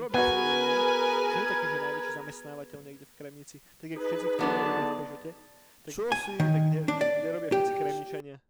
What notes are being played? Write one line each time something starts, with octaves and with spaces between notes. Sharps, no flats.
B3 F#4 G#4 A#4 B4 G#5
D#4 G#4 B4
D3 F#3 B3 D4 D5 A5
G#5
D#3
D4
D5
G4